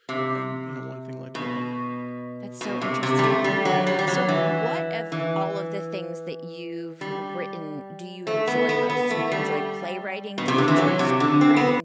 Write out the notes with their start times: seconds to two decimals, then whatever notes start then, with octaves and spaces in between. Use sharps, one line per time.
0.09 C3
1.35 B2
2.61 B2
2.81 C3
3.03 C3
3.19 G3
3.23 A3
3.44 G3
3.65 F#3
3.87 G3
3.99 G3
4.08 F#3
4.29 E3
5.12 E3
7.01 G3
8.27 A3
8.47 B3
8.69 B3
8.90 B3
9.11 A3
9.32 G3
10.38 B2
10.48 C3
10.58 D3
10.68 E3
10.78 F#3
10.99 C3
11.20 D3
11.41 C4
11.57 B3